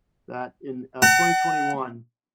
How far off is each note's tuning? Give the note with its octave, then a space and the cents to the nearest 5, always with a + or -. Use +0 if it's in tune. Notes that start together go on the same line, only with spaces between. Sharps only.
F#5 +30 A#5 -45